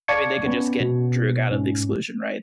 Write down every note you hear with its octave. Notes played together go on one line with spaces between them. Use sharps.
D5 F5 A5 C#6 G#6 C#7
B3 C#4
B2
G#2 C#4